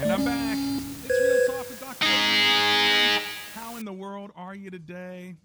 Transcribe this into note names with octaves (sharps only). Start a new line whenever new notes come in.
A3 D5
C#4
B4 C5 G#6
D#4 G#4